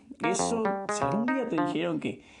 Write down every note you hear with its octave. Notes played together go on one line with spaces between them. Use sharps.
A#3
F2
G3
G#3
C#3
D#4
F3